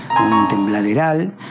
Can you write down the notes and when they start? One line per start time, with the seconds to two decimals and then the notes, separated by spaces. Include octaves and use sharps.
0.10 A#5
0.16 G#5 C6
0.31 A#5 C#6